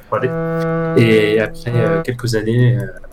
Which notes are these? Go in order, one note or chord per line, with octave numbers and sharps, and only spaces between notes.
E3
E3